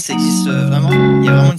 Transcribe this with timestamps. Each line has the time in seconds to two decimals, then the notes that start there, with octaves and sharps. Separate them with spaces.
0.10 F#3 A#3 D#4
0.49 C#3
0.88 G#3 C#4 F#4
1.28 C#3